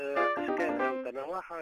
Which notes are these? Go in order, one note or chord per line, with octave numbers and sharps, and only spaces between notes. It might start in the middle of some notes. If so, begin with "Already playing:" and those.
F4 G#4 D5
D4 F4
D#4 G4
D4 F4
A#3 D4
C4 G4